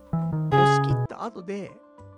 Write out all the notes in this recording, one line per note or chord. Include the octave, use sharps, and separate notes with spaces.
E3
D#3
C#3 G#4
B2